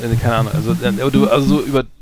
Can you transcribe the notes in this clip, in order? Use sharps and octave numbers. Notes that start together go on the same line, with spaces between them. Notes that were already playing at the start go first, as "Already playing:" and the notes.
A#2
G#2
C3
D#3
F3
G3
G#3
G3